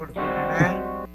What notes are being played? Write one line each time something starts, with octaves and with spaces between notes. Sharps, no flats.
G3 G#3 C4 F#4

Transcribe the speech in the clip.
proporcionarán